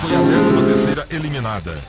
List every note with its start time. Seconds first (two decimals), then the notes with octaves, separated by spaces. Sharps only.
0.10 C#3 F3
0.22 D#3 G3
0.34 F3 G#3
0.47 C3
0.59 C3